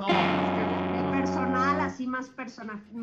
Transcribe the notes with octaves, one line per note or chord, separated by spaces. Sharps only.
F#2 F4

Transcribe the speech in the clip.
No, de, nos quedó- De, nos- personal, así más persona,